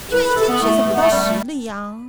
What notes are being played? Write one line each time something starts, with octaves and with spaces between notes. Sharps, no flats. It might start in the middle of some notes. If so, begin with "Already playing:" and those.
C2 B4
B4
C3 E3 A4
B3
C2 A3
C3 E3 A3
B3
A3
F#2 G3
A3